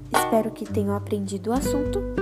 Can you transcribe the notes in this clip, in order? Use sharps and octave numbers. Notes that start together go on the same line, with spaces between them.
D#3 D4 F#4